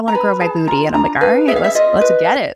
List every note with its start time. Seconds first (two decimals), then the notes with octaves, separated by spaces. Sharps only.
0.08 A#5
0.14 B4 B5
0.41 G#4 A5
0.67 F4 A#5
0.94 D4 A#5
1.21 B4 F5
1.48 G#4 E5
1.56 F5
1.64 E5
1.75 F4 D#5
2.01 B4